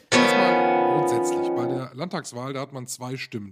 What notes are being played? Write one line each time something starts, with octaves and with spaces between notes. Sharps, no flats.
D#3 F3 B3 C#4